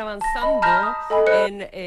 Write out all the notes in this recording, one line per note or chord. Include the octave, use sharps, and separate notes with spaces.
A5 A#6
D#5 B5
A5 A#5 F6 G6 A#6 B6
D#6
A4 D#5 G#5 B5
C5 D#5 F#6 C#7